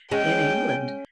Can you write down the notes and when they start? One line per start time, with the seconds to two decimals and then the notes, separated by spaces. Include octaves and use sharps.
0.11 G#3 C#4 E5 G5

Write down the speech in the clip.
in England